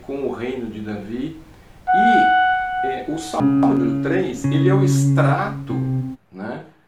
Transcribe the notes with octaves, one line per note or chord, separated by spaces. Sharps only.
F#5
C#3
C#3
C3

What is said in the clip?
com o reino de Davi, e é, o Salmo 3 ele é o extrato né,